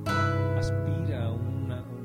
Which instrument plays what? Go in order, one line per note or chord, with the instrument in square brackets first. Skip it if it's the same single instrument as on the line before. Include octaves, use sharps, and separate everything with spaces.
[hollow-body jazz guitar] C2 G2 [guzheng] E4 B4